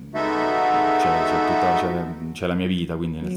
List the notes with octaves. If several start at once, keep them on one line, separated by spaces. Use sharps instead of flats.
G#3 B3 D#4 F#4 A4 E5